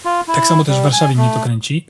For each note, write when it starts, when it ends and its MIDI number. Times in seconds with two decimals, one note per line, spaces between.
0.05 0.21 65
0.28 0.60 64
0.68 0.88 55
0.93 1.09 80
1.17 1.44 57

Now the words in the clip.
Tak samo też w Warszawie mnie to kręci.